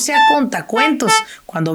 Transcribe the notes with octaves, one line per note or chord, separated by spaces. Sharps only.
A5
A4
A4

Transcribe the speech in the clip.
sea contacuentos. Cuando